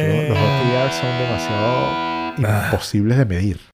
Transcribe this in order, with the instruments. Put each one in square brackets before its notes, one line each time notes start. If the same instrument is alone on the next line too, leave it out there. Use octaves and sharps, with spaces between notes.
[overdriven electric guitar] B3 E4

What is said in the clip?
Eh, Los OKRs son demasiado imposibles de medir.